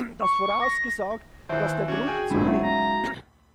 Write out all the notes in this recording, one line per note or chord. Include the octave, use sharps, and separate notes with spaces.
C#6
A#6
D#2 E3 C5 E5
C#4 D4 F#4
G#4 G5 G#5
A#1 D3 G#3 D#4 E4 F#4
C#3 F#3 A3 E4
A#5